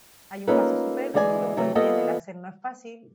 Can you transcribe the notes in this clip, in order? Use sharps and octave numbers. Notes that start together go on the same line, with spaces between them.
A#3 C#4 D#4 F4 A4 B4
D2 E3 G#3 D5 E5 G#5
C3 E3 F#3 A3 A4
G3 A#3 B3 F4 A4 D#5